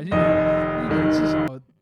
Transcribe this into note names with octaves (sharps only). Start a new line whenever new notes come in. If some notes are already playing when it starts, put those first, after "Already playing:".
F1 F2 D#3 D#5
F1 F2 D#3